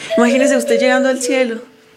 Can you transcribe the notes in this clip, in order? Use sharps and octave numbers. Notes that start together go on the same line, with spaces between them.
E5
C#5
D5
C#5
B4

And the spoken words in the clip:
Imagínese usted llegando al cielo,